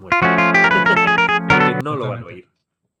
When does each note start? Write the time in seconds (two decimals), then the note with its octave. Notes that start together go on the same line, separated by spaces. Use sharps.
0.12 F4
0.22 F3 A3 C#4 F#4
0.38 F4
0.54 G4
0.64 A#4
0.71 B4
0.86 A#4
0.97 A4
1.07 G#4
1.18 A#4
1.29 G#4
1.50 D3 F#3 B3 A#4
1.60 A4